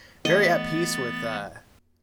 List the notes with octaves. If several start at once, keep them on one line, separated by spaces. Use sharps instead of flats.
E3 A3 B3 D#5 A6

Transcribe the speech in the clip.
very at peace with uh,